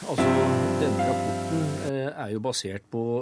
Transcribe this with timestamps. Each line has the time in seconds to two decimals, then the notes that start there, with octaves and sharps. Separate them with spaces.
0.18 G2 F3 C4 E5
0.99 F5